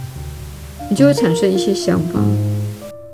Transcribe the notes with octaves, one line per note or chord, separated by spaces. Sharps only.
D2
C#3
A#4
F4
G#2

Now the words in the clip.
你就会产生一些想法，